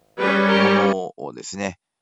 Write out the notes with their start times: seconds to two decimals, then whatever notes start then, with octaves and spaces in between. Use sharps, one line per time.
0.19 G3 C#4 G#4 B4
0.48 G4 A#4